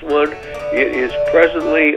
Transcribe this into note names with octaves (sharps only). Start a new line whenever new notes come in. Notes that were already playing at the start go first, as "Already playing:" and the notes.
F#3
A3
D3
A#3
D3 B3
F#3
A3
D3
A2 A#3
E3
A3 D4